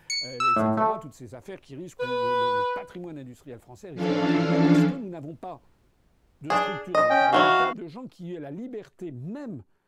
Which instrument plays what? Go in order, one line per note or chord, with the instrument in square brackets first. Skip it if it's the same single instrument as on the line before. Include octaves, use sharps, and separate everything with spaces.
[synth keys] C#7
E6
A2
A3
[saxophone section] B4
[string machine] E3 F3 C#4 D4 A4 F5
[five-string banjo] D4 G#4
D#5
[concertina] C#4 G5
[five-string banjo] D#3 E3 C#5 [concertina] F#4 F5